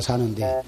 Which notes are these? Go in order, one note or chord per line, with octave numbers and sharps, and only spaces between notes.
C3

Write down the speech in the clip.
사는데